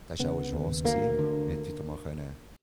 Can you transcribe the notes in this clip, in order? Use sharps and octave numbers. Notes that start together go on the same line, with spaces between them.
C#3 B3
D#2
D2 A#3
D3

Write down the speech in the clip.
das war auch eine Chance gewesen. Man hätte wieder mal können